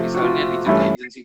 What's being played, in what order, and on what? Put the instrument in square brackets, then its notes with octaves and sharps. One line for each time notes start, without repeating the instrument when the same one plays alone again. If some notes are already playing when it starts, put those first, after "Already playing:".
Already playing: [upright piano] C3 F3 A3
[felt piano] F#4
F4
[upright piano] G2 E3 A3 C#4 [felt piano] E4